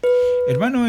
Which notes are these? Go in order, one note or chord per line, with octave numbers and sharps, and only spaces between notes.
B4